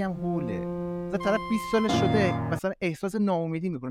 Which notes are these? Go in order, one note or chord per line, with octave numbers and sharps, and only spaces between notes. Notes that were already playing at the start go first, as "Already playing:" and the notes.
F3
C6
F#2 A#2 D#3 F5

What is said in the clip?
هم هوله مثلا طرف 20 سالش شده مثلا احساس ناامیدی می‌کنه.